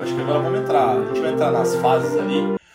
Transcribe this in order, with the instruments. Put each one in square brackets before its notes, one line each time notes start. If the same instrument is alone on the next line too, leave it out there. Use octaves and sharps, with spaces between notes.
[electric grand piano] C3 [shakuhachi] F4
[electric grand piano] C3
[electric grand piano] C4 [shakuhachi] G4
[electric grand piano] C4
C4
A#2
A3
C4
[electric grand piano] C3 [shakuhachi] A#4
[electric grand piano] F3
F3
C3
F4
D4
G3
F4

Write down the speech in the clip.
Acho que agora vamos entrar. A gente vai entrar nas fases ali.